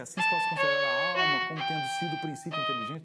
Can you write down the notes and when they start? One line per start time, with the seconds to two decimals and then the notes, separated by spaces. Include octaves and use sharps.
0.17 A5
0.57 C#5
1.16 F#4
1.56 G5
2.51 D#5